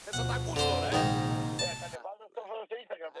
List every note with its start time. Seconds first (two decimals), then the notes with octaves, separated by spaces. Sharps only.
0.13 D2 B2 F3 F#5
0.56 F2 D3 C5
0.92 A#1 G#2 C3 D#3 G#3
1.59 A5